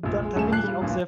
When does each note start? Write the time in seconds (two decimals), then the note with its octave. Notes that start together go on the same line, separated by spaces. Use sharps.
0.03 F1 A#1
0.22 G#3
0.35 D#1 C#3 A3 A4 G#5 E7
0.52 A#2 A5 F#6 C7 F#7
0.63 G3 F4
0.81 A1 D2 G2 A#2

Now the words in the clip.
da, da, bin ich auch sehr